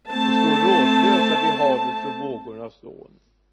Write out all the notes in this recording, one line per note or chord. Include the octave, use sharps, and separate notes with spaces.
A3 C4 A5